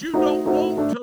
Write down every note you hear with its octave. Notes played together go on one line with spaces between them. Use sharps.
A3 D#4 F#4 C5
A3 D#4 F#4 C5
A3 D4